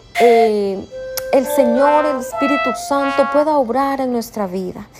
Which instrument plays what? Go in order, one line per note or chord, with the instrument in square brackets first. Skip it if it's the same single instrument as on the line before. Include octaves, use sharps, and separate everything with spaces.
[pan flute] F5
[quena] C5
[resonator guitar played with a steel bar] D4 C#5
[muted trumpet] C4 [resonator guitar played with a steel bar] B4
[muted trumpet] E5 [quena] F5 [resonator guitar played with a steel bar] A5
[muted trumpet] C#4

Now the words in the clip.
Eh, el Señor, el Espíritu Santo pueda obrar en nuestra vida.